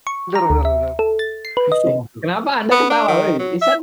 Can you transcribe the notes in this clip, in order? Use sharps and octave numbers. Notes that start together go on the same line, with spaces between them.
C#6
A#5
D2
E5
A4
A6
C7
B4
D#5
B3
D4
D#3
F#3
E5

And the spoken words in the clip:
Bener, bener, bener. Musuh, musuh. Kenapa Anda ketawa, woi? Ihsan